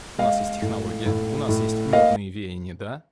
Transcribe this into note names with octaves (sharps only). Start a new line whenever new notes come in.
G#3 D#5 F5
A2
A2
A2
A#3 D#5 F5